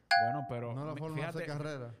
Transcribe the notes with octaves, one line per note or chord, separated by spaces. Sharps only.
F5 G5 F#6 G#6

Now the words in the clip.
Bueno, pero... No la forma de carrera.